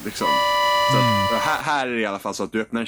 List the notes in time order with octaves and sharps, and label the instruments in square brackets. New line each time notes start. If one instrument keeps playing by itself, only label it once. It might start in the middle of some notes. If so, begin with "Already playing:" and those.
[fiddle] D5 B5